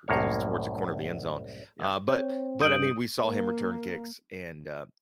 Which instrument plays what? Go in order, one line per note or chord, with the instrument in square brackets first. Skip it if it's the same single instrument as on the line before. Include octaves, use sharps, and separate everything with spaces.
[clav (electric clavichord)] C2 F#2 A2 A#3 C#5
[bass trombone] C4 [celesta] C#5
[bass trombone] G2 [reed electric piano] D#6 [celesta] G6 D7 F#7
[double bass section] A#3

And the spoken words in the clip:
because it was towards the corner of the end zone. Yeah. Uh, but but I mean, we saw him return kicks and uh,